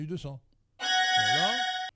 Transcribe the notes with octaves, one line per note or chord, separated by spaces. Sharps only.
F#5 F#6 G#6 A#6